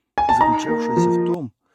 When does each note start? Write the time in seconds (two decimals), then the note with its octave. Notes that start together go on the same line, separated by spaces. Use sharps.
0.18 G#5
0.29 A5
0.41 D#4 A#5
0.68 A#3
0.97 F3